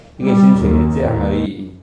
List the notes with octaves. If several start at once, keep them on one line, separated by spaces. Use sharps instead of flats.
G3
D#2
D#2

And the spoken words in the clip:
一个薪水也这样而已。